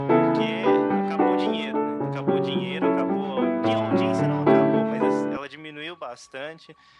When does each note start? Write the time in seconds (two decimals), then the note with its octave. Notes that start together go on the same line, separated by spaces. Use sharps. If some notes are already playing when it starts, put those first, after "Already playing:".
Already playing: C#3
0.09 E3 B3 E4 A4
0.36 A3
0.63 D4 G4 B4
0.90 G3
1.19 D4 F#4 B4
1.46 A3
1.73 D4 A4
2.00 C#3
2.27 F#3 C#4 G4
2.55 F#3
2.82 C#4 E4 A4
3.09 G3
3.37 B3 E4
3.64 A2
3.91 F#3 C#4
4.19 D3
4.46 A3 C#4 E4 G4
4.73 A3
5.00 D4 G4 B4